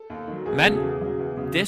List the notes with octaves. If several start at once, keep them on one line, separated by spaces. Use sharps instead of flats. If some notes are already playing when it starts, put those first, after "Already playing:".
Already playing: A4
D#2
D#3 F#3
E2 G#4
A4
C#3 F#3
G#4
E2
C#3 F#3
E2
C#3 F#3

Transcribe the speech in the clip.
Men det